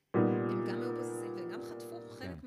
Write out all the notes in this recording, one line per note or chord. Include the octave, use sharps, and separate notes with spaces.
A#2 G3 B3 D#4